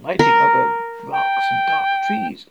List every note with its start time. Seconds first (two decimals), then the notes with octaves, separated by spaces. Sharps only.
0.19 A#4
1.12 G5